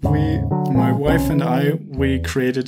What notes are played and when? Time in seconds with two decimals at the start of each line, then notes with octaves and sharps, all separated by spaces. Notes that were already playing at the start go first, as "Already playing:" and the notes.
0.03 D#2 G#2 C#3
0.51 D3 F#3
0.75 A#2 F3 G#3
1.06 B1 C3 G3 C#4
1.31 E3
1.98 E2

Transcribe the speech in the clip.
we my wife and I we created